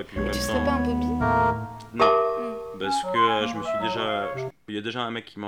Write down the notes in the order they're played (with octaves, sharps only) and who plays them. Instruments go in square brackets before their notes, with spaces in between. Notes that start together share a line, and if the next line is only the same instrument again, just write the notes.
[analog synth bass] B1 [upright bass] G#3 [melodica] C#5
[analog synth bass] D#2 [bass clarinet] B3
[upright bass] A2 [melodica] A3 A#3 A#4
[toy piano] G4 A#4 E5 A5 D6
[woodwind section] C#4
F#3
C6
G#5
A#3
E3
E5
F#3
B2
F5
C#5
C3